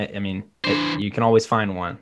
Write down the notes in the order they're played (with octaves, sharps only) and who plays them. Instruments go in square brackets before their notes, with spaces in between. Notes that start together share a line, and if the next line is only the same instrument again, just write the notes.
[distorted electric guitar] E3 C5 [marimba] D4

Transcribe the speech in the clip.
I mean, it. You can always find one.